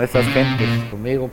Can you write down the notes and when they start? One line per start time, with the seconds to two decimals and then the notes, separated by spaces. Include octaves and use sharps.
0.14 A#2
0.26 C#3
0.37 C3
0.58 A#2